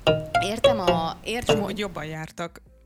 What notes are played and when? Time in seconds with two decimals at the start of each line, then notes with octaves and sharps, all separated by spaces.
0.07 D#3
0.35 F5
0.64 C#5
0.88 F3
1.49 D3